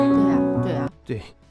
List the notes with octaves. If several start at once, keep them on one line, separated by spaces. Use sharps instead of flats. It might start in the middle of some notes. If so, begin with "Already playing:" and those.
Already playing: B2 C#4 C#5
F#3
B3
B2